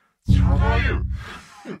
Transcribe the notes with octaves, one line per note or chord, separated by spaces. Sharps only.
D1 B1 F#2